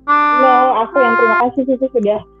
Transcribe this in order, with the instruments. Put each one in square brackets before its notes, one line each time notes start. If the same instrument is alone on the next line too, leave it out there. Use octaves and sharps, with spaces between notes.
[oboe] D4
F4